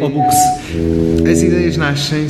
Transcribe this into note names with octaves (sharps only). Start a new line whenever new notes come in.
F#5
E2